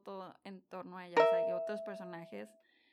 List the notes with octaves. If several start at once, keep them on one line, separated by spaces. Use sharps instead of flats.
A#4 E5